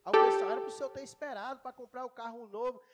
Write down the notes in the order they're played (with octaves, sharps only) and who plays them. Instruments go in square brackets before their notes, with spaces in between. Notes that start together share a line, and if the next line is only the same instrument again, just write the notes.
[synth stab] G4 A4